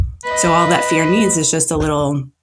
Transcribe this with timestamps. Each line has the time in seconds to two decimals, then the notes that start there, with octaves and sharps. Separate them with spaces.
0.24 B4 D#5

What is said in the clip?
So all that fear needs is just a little